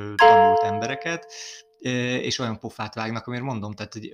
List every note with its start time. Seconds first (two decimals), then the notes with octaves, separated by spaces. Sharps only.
0.19 A4 F5 A#5 C6 G#6